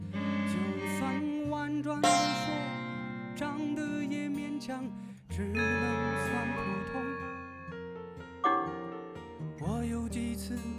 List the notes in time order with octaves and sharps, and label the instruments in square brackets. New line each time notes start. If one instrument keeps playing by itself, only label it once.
[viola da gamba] G#3 C#4 D4
G3 D#4
[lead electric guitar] A#2 A#4 [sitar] C4 [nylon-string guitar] F5
[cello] C#3 G3 [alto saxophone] A4 [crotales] G#6 A6 D#7
[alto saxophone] A#4 [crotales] C#6
[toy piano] D4 E4 G4 C#5 F#5 D6